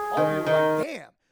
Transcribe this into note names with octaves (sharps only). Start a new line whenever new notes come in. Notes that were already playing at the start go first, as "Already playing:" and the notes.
Already playing: G#4
D#3
D#3 A#4